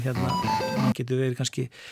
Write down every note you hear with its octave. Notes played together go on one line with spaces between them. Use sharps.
F#2
B5
A2 A5
C5
G#3 A#3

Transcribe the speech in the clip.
hérna mann getur verið kannski